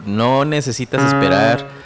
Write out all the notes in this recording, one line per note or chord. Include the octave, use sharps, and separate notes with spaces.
C#3